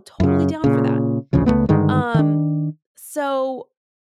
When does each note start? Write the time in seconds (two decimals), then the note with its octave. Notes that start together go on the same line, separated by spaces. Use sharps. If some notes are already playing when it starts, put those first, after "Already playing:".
0.20 F#2 C#3
0.64 A#2 C#3
1.33 A1 D2 C#3 F3
1.46 C#2 G#2 A3 B3
1.69 G2 D3 D#3 G#3
2.14 D#3 D4